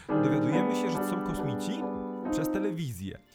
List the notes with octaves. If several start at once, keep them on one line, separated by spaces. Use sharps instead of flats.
D#3 G3 D4 G#4 C5
G3 B3 D4 G#4
G3 B3 D4 G#4
G3 B3 D4 G#4
G3 B3 D4 G#4
F3 C4 D#4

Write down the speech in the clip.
dowiadujemy się, że to są kosmici, przez telewizję.